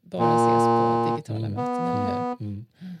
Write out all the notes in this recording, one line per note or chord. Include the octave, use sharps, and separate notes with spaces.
A#2
B3